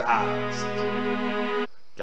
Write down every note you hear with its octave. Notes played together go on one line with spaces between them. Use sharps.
B2 G#3 B3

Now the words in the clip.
است که